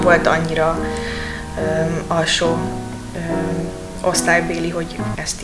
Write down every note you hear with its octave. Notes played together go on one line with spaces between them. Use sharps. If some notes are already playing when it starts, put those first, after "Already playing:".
Already playing: G#2 D#3 F#3 B3
D#2 D#3 G#3
G#2 D#3 F#3
A2 F#3 B3 D#4 F#4
F#2 D#3 F#3 C#4 E4
E3 B3 F#4
A2 G#3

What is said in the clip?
volt annyira um, alsó um, osztálybéli, hogy ezt